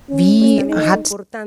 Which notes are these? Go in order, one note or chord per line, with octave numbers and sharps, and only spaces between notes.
C#4
C#4
D#4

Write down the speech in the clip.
Wie hat